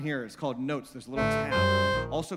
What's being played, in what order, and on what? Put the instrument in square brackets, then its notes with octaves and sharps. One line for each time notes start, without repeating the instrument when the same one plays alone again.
[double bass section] A1 D3 [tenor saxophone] A3
[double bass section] F#2 G3 [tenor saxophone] C5
[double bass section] A#1 D#3